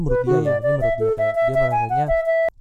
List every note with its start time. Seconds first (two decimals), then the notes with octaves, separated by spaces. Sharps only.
0.09 B4
0.26 F#4
0.45 D5
0.63 D5
0.81 E5
1.00 A4
1.18 E5
1.35 E5
1.54 E5
1.72 G#5
1.90 F#5
2.08 E5
2.26 E5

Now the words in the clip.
menurut dia Hmm. ya ini menurut dia. Kayak dia merasanya